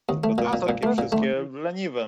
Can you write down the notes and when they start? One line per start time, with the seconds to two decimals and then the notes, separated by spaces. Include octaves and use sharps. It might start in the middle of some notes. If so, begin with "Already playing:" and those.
0.09 D#2
0.24 A3
0.38 A#2
0.53 A#2
0.69 A#2
0.83 A3
0.98 A#2
1.12 A3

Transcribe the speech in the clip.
Tylko to A, jest to takie wszystkie leniwe.